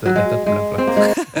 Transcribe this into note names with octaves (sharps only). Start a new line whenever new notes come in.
F#3
G#3
G#3
C4
A#3
G#3